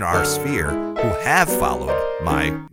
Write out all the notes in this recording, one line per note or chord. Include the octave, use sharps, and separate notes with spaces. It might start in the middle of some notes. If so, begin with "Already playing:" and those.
F#2 D3 A4 F6
G#3 E4
A4 D#5 E5
F#3 G3 B3
A#4 C5 D5 D#5
D#3 C#4